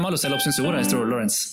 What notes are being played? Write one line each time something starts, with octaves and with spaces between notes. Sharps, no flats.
G5
G3 B3 D4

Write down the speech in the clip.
malo ser la opción segura, es Trevor Lawrence.